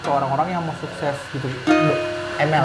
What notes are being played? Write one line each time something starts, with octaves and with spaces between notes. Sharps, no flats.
F2
D#4 F4 D#5